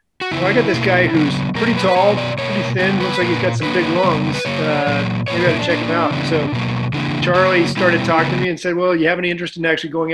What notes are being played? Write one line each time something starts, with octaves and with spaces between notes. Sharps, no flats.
F#4
C#3 E3 B3 E4
B2 A#3
C#3 F#3 B3
B2 F#3 A#3 A#4
B4
B4
B2 F#3 B3 C#5
D5
B2 A#3 C#5
C#3 G3 B3 G4
B4
A#2 A#3
D3 F#3 A#3 B4
C#3 G3 B3
B4
C#3 F#3 A#3 C#5
A#2 F#3 A#3
A#2 F#3 A#3 C#5
B4
E4
D4
A#2 A#3 D4
C#3 E3 G3 B3
B2 F#3 A#3
C#3 E3 A#3 D4
C#3 F#3 A#3 F#4
B2 G3 B3 E4
C#3 E3 G3 B3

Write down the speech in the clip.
well, I got this guy who's pretty tall, pretty thin, looks like he's got some big lungs. Uh, maybe I ought to check him out. And so Charlie started talking to me and said, "Well, you have any interest in actually going